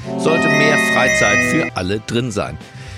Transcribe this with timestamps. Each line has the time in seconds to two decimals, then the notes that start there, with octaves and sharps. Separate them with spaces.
0.03 C3 F#3 A3
0.28 D#5 D#6
0.50 B6 C7
1.07 B6 C7 D#7
1.23 B2 E3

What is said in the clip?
sollte mehr Freizeit für alle drin sein.